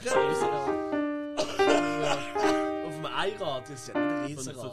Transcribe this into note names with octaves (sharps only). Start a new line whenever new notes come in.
C5
G4 A#4
F4 G#4
D#4 G4
D4
G4
D4 F4
G#4
D#4 G4
D4 F4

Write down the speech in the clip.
Riesenrad. Auf einem Einrad, das ist ja nicht ein So, Riesenrad.